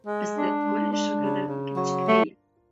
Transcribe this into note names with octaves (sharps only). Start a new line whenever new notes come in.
G#3
D4
G#3
D4
C#3
C#3
F#3
A3